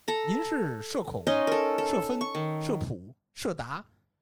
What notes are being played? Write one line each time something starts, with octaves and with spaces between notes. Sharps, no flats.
A4 A#5
C#4 D#4 D#5 C6
A4 A#4
A4
C#6
D#3